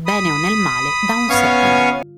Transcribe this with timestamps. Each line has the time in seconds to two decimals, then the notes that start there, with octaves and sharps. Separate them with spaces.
0.06 B5 D#6
1.30 B3 C#4 C#5 F5 G#5 C#6